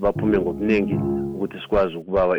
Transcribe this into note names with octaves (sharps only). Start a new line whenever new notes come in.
C#2
G#3
G#3
C#2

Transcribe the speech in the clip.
baphume ngobuningi ukuthi sikwazi ukubawa